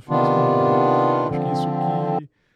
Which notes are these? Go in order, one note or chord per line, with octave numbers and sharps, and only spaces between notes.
C3 D#3 B3 D4 F4
D3 F3 C4